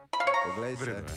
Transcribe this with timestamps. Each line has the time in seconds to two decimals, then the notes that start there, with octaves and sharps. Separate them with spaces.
0.13 B5
0.20 F5
0.27 C#5
0.34 A#5